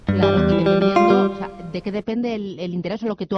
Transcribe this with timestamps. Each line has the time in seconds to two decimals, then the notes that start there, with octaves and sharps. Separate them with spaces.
0.09 G2
0.23 G3
0.37 E2
0.52 E3
0.66 G3
0.82 G3
0.96 F4
1.10 G3